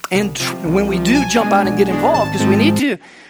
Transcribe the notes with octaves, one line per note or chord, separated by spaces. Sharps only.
C2
C3 F3
C2
C3 F3
A5
B1 G#5
B2 G#3 D4
B1
B2 G#3 D4
G#1 A5
G#2 F3 G#3 C4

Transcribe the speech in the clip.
And when we do jump out and get involved, because we need to,